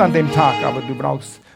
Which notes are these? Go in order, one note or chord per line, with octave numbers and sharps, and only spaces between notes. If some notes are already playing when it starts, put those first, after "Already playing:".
Already playing: D#3 A#3
G#4